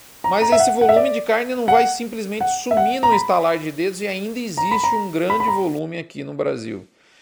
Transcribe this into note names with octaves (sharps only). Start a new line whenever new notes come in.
A#5
A#5
E5
F#5
F#5
E5
D5
F#5
F#5
E5
F#5
A#5
B5
A#5
B5
A#5
B5
B5
A#5